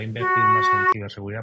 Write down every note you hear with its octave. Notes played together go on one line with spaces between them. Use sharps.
F#4